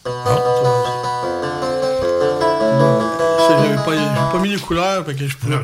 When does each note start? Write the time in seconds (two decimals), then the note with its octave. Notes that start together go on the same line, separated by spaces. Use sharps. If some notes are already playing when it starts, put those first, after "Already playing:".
0.06 B2
0.26 B3
0.45 B2
0.64 B3
0.85 B2
1.04 B3
1.23 F2
1.43 D3
1.62 C4
1.82 C4
2.02 F2
2.21 D3
2.41 E4
2.60 A2
2.80 E3
3.00 E3
3.19 E3
3.38 E4
3.58 G#3
3.77 G#3
3.97 G#3
4.16 E3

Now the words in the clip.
Ah. Autrement dit. Là, euh, ça, j'avais pas, j'ai pas mis les couleurs, fait que je pouvais Non,